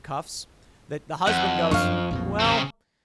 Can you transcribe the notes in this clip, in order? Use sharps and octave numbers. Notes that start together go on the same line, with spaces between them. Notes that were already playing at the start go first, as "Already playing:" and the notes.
F2 F#5
F#2 D4 F5 C#6
A#1 F2 B2
C#3 C4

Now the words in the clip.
cuffs. The, the husband goes, Well,